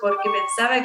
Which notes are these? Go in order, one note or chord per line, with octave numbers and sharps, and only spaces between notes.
D6
G5
C#6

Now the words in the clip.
porque pensaba